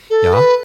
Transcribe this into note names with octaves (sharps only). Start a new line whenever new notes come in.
A4
B4